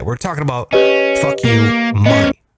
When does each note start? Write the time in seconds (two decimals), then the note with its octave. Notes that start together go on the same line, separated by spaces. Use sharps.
0.73 C#4 G4 B4 D#5
1.45 A#3
2.06 B3 C#4 D#5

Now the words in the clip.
We're talking about fuck you money,